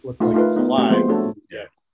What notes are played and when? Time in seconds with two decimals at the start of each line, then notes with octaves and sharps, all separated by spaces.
0.20 A3 D#4 F4
0.34 A3 D#4 F4 A#4 B4
0.56 B3 D#4
0.78 A3 C4 F#4 G4
0.90 F3 G#3 A#3 B3 C5
1.09 A3 D4 F#4 A4 C#5